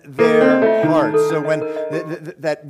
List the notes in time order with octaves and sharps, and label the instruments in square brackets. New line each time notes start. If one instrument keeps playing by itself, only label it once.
[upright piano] A#3 [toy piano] A4
[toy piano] A4
[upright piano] C4
[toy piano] D#5
[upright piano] A3 [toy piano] F4
[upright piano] D#3 [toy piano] D4
[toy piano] A5
A4
D4
D#5
A#4
D#5
G4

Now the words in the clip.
their hearts. So when that